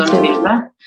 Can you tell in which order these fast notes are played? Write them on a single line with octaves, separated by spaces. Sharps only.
G4 F4 A3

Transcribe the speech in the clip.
на самом деле, да?